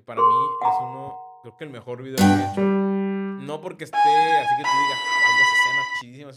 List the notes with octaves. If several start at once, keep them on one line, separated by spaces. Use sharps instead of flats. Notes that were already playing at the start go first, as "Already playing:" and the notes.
G#4 A#4 C6
F#5 A#5
G2 B2 G5
G3
G#5
B5